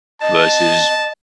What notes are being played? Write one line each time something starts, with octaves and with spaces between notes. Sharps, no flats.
D#5 A5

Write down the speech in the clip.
versus